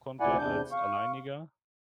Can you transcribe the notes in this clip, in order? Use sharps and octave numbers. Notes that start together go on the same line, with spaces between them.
D2 A#2 E4 D5 F#5 G#5
E2 C3 D4 G6
F5 C#6